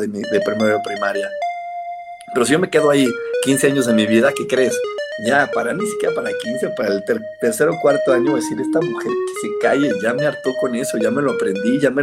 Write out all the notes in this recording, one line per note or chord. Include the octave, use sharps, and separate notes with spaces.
D5
D#5
F5
F5
D#5
D5
F5
D#5
A#4
B4
D5
D5
D5
D5
G#4
D#5
B4
G#4
D5
D#5
D5
D5
A#4
G#4
A#4
B4
D#5
F5
D#5
F4
D#4
F4
F#4
G#4
A#4
D5
B4
D5
D#5
B4
A#4
B4